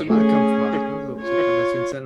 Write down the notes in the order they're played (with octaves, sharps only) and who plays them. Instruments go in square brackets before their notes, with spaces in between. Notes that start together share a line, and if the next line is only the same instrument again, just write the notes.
[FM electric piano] A3 [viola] C#4 G#4
[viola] F4 C#5